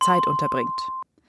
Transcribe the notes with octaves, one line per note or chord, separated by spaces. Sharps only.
C6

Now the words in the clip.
Zeit unterbringt.